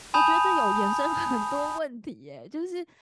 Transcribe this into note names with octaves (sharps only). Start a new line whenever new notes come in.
G#5 A5 B5 D#6 G6 F7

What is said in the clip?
我觉得这有衍生很多问题耶，就是